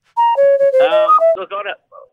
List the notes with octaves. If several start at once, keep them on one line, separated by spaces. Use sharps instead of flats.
A#5
C#5
C#5
C5
D#5
D#6
E5